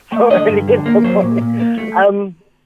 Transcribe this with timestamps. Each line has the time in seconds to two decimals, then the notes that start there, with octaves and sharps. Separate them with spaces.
0.12 A3
0.30 D3 D#5
0.49 G2
0.68 D3
0.86 A#3
1.04 F#3 C5
1.23 A#2
1.41 A#2
1.59 A#3
1.78 A3